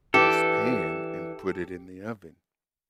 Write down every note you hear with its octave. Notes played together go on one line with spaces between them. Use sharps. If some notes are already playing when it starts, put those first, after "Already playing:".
E3 D4 G4 A4